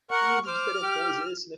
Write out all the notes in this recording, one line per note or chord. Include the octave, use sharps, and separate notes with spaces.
A#4 F#5 C#6
C5 D6 F6
G4